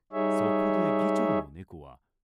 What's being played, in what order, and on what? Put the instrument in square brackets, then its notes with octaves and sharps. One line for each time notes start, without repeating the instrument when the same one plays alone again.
[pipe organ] G3 D#4 G#4 C#5 E5